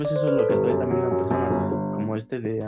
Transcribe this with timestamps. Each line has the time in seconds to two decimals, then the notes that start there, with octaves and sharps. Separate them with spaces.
0.05 D5
0.16 C5
0.27 B4
0.39 A4
0.49 G1 G4
0.70 F#2
0.90 F#3
1.11 F#2
1.31 F#2
1.50 G1
1.71 G1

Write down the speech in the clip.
veces eso es lo que atrae también a personas como este de